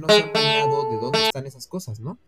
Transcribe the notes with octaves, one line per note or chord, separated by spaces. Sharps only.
G#3
A3
A3